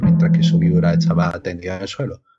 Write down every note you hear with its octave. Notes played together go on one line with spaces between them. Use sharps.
E3 F3 G#3